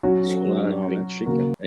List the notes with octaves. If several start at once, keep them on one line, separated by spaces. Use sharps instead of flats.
F#3 C#4 F#4
C#3 A#3 F#4 A#4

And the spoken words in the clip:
Voilà, naam, chic. hè.